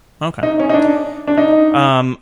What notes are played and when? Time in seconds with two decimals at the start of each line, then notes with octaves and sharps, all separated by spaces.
0.43 D#4
0.59 C#4
0.69 D#4
0.74 D4
1.27 D4
1.37 D#4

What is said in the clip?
Okay. Um.